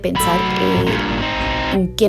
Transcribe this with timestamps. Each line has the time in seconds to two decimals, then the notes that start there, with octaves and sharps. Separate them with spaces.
0.15 F#3 B5
0.87 G2 A#2
1.21 C4 D#4